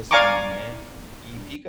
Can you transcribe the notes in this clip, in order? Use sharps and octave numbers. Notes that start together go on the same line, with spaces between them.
D5 F5 G#5 A#5 C#6 D6